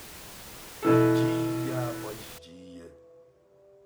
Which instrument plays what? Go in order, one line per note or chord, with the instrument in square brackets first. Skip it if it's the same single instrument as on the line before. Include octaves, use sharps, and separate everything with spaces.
[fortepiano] B2 E3 A4